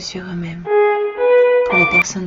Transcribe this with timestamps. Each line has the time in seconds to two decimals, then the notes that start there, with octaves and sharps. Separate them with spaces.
0.67 G#4
1.17 B4
1.71 D6